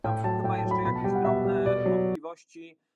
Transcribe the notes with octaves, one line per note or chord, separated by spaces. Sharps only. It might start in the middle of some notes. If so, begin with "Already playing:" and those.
A2 G5
F#3 A5
A2 G5
A5
F#3
B5
B2 B5
A5
G3 G5
F#5
B2 E5
G3
B2 D5
F#3